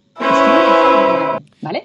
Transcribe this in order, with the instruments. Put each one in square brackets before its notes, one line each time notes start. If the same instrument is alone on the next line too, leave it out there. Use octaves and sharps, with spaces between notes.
[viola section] C#4 B4 C5 [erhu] E4